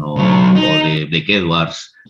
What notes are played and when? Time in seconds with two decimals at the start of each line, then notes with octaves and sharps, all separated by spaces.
0.16 B1 F#3
0.55 D#4